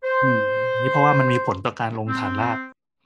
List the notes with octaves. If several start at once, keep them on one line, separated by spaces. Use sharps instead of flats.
C5
C4